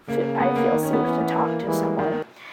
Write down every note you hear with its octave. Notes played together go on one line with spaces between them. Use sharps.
C#3 A#3
B3
A#3
D#3
C#4
B3
E3 C#4
B3
A#3
G3
E3 G#3
D#3